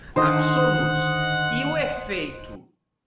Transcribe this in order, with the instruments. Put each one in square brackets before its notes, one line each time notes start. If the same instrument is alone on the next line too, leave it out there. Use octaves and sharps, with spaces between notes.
[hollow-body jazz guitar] D3 D#3 [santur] C5 D#5 [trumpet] F#5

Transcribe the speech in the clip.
absolutos. E o efeito,